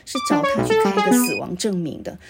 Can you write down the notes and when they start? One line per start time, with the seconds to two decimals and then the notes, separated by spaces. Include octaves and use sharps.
0.15 D6
0.31 D4
0.43 C#5
0.58 B1
0.70 A4
0.85 G3
0.97 G#4
1.11 B3
1.24 D#7